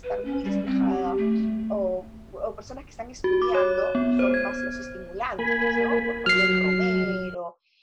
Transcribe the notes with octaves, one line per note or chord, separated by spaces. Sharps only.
B4
C#4
G3
C4
G4
A3
F#4
D6
C#5
B3
C5
G#6
A#3 G#5 B5
F#3 F6 C7